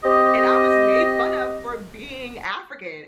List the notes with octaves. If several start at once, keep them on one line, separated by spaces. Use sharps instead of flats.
C4 G4 D#5